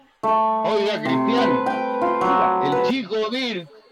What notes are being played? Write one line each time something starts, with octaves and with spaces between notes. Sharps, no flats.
A3
C3
B4
G5
F4
F#3
B4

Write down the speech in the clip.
Oiga, Cristian, diga. El chico Dir